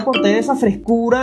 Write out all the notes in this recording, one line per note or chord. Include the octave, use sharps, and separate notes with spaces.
D4 E4 F4 D5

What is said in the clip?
a aportar esa frescura